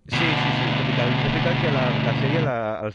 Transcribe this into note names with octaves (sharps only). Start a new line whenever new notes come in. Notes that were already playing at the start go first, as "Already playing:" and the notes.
D2 B2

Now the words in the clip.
Sí, sí, sí, tot i que el, és veritat que la, la sèrie la, al